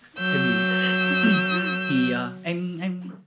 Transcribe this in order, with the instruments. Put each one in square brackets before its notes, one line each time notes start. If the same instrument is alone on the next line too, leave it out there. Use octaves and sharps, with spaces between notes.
[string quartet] F#3 E6 G6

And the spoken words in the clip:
Thêm lý. Thì uh, em em